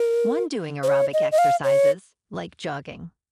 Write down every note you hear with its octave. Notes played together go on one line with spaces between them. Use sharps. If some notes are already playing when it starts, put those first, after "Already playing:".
Already playing: A#4
C5
C#5
D#5
D#5
F5
C#5